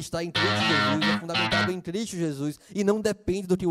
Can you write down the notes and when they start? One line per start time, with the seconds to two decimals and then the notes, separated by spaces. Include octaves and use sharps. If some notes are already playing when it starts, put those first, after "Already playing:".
0.35 G#2
0.60 A2
0.69 G#2
1.02 G#2
1.34 A2
1.52 G#2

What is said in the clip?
está em Cristo Jesus, é fundamentado em Cristo Jesus e não depende do que o